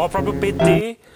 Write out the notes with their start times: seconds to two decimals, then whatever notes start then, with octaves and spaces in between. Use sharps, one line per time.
0.18 F2 C#3
0.60 E3 F4 G4 E5